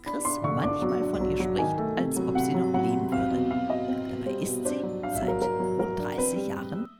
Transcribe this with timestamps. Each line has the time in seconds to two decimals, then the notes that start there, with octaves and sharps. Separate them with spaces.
0.06 D4 B5
0.25 D4 C6
0.44 D3 C#6
0.63 D4 D6
0.82 F#3
1.01 D4
1.21 F#3
1.40 F#3
1.58 D#3 G#5
1.78 A3
1.97 C3
2.16 F#3
2.35 C3 F#5
2.54 F#3
2.74 F#3 F#5
2.93 C3
3.12 C4 F5
3.31 B2
3.50 B2 F5
3.69 B2 D#5
3.88 C4
4.07 B2
4.26 G3 C5
4.46 B2
4.65 D4 C5
4.83 F#3
5.03 D4 F5
5.15 E5
5.22 F#3
5.28 A#4
5.41 F#3 A#4
5.60 F#3
5.79 F#3 A#4
5.99 D4
6.18 C4 B4
6.36 G3
6.56 G3